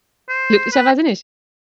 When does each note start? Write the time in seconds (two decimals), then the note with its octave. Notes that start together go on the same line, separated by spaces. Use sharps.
0.29 C5
0.73 B4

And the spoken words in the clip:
Glücklicherweise nicht.